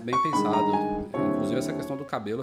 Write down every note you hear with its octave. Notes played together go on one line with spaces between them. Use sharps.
C#6
G2 D#3 G#3 B5
A#5
G#5
D#2 D3 G3 C4 E4 C#5